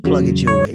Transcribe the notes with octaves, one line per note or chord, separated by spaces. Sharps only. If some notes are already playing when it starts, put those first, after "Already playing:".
E2 C#3 F#3
C#5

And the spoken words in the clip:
plug it your way,